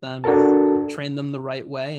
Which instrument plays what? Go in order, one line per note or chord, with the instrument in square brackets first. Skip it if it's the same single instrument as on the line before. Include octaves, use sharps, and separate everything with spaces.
[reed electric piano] D4 F#4 A4 A#4 A5